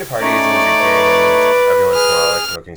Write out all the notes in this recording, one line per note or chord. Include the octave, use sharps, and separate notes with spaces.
A3 C#4 D#4 C#5 D5
B4
G#4 D#6 F6